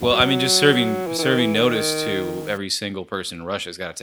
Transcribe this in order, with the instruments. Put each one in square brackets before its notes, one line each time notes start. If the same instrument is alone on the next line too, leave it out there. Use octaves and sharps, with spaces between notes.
[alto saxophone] F#3
E3
E3
D#3
E3
D#3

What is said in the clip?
Well, I mean, just serving serving notice to every single person in Russia's got to